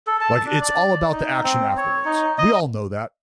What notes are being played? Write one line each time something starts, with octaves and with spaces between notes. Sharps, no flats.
A4
A5
D4
D5
D#4
C4
C#5
D#4
D#5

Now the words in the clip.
Like, it's all about the action afterwards. We all know that.